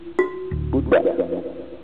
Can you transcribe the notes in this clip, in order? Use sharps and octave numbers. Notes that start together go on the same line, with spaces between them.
F#4
D1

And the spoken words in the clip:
พูดแบบนี้